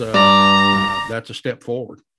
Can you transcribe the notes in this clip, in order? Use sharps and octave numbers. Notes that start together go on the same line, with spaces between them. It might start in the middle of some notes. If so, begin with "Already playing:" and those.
G2 D5 A#5